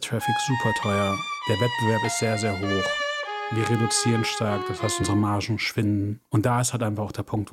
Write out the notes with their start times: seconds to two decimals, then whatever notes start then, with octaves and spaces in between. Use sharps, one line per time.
0.21 G#5
0.52 A#5
0.82 D6
1.43 B5
1.74 A#5
2.04 F5
2.65 D5
3.27 G#4
4.48 F#4
4.79 F4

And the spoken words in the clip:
Traffic super teuer. Der Wettbewerb ist sehr, sehr hoch. Wir reduzieren stark, das heißt, unsere Margen schwinden. Und da ist halt einfach auch der Punkt,